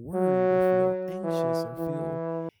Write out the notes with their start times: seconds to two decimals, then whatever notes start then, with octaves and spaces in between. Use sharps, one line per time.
0.14 F#3
1.24 E3
1.79 E3